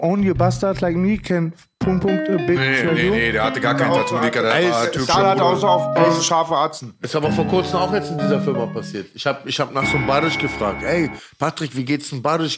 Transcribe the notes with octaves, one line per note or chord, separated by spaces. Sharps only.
A2
B2
B3
C3
B1
C3
D2
D#4
F4
C3
F3
D2
C4
C#3
B4
A#3
C#3 A#3 G4
D#5 G#5
E3 C5
F2 A#2 D3 G#3 G5 E7
F#5 E6
D#3 G3 D#5
C#5
G#1 C#2 C#7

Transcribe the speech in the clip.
Only a bastard like me can Punkt, Punkt, äh, bitch Nee, nee, nee, der hatte gar kein Auch Tattoo, so Digga. Der Ey, war türkischer Stahl hat auch Bruder. so auf Pause scharfe Atzen. Ist aber vor kurzem auch jetzt in dieser Firma passiert. Ich habe ich hab nach so einem Badisch gefragt. Ey, Patrick, wie geht's dem Badisch?